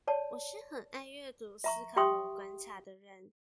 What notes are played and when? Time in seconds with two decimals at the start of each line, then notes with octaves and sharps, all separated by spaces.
0.08 C#5 D5 A5
1.64 E5 A#5 C#6
1.96 G4 E5 G5 C6 C#6 D#6